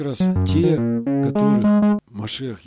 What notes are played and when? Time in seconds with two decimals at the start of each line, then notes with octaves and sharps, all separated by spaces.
0.20 F#3
0.36 F#2
0.49 F#2
0.63 D#3
0.78 A#2
1.07 C#3
1.35 G#3
1.64 G#3
1.82 G#3